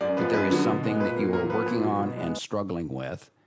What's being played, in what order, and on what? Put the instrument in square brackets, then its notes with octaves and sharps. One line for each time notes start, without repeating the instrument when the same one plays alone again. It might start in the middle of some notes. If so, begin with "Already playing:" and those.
[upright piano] F#2 D5
F3 G#3 B3 B4
F#2 B4
D3 F#3 B3
B2
G#3 B3
A#2 B4
F#3 A#3
A#2 A#4
F3 B3 B4
A#2
F#3 B3
B2
G#3 B3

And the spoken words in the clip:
that there is something that you are working on and struggling with